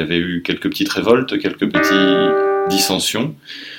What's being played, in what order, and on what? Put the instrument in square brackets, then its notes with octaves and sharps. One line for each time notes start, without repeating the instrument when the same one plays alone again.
[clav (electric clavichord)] D4 D#4 [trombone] G4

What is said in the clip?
avait eu quelques petites révoltes, quelques petites dissensions